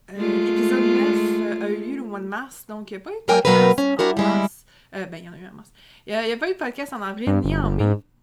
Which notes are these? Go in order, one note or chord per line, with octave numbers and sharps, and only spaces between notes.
G#3 A3 F4
F#3 A#3 A#4 G5 G#5
B2 D#3 F#3 A#3 A#4 B4
C#4
D4 E4 F#4 A#4
G3 G#3 E4
G2
G1
G1
G#2